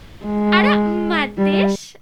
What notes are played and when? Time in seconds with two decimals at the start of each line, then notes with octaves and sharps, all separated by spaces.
0.25 G#3
1.38 G3